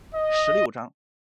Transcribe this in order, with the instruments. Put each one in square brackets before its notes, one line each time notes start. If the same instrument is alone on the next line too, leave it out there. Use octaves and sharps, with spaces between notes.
[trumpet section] D#5